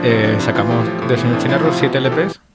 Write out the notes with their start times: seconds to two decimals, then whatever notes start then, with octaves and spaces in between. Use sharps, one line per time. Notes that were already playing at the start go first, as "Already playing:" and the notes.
Already playing: A2 F3 D4
0.09 C3
0.24 F3 D4
0.39 C3 E4
0.55 E3 F4
0.71 A2 G4
0.87 F3
1.02 A2
1.12 B3
1.18 E3
1.25 C4
1.33 A2 D4
1.49 F3 E4
1.64 C3 F4
1.80 B2
1.96 B2
2.05 A4
2.11 E3 G4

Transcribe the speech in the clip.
eh, sacamos del señor Chinarro 7 LPs